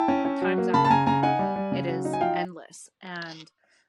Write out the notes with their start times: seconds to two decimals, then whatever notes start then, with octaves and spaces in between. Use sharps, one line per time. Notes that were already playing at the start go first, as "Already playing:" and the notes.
Already playing: E4 G5 A5
0.08 C#4
0.25 C#4
0.42 F#3
0.58 A#3
0.74 C#3 A5 B5
0.85 A5
0.90 C#3 G#5 A#5
1.06 C#3 G#5 A#5
1.23 D#4 F#5 G#5
1.39 G3
1.56 G3
1.72 C#3
1.88 F#3
2.05 D#4
2.13 G#5
2.21 F3 F5 G5